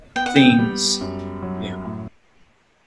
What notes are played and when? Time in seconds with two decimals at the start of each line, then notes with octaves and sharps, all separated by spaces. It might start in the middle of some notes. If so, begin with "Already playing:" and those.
0.16 B3 G5
0.26 F#5
0.36 G5
0.59 G3
1.01 F#2
1.42 F#3
1.85 A2